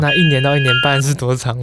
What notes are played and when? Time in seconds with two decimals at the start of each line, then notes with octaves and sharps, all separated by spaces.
0.07 G#6 D#7 F7 G7
0.68 F6 F7 G7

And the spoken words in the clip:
那一年到一年半是多长？